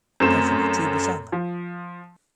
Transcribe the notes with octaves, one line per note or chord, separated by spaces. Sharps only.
F#2 A3 C4 E7
F3